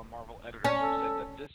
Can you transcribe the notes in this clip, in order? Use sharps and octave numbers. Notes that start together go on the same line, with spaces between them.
C#4
A4